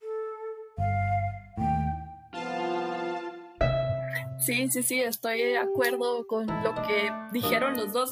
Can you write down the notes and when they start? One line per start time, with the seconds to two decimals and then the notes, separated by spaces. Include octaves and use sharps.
0.01 A4
0.78 G1 F5
1.57 D#2 A2 G5
2.34 C2 F3 B3 F4 F5 A5
3.61 C3 E5
5.35 G4
6.48 G#2 B2 E3 E4 A5 A#5
6.77 A#1 D4 D#5
6.90 A3
7.43 A1 F#2 A#3 D4 D#5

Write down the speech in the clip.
Sí, sí, sí, estoy de acuerdo con lo que dijeron los dos.